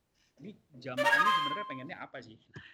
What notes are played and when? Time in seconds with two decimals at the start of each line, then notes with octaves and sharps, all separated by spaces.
0.98 D5
1.05 A#5
1.11 G#6
1.18 D#6
1.25 C6